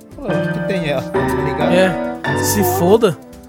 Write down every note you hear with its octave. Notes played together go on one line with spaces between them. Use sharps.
D#3 F3 D5 G6 D#7
D#2 C3 F#3 B5 A6 A#6
B3 C#4 E4 A#4 D5
G1 B2 D3 A5 A#5 A6